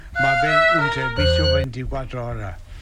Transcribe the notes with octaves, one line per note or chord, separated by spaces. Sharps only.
F5 F#6
E5
A#4 F6
E2 C5 F#6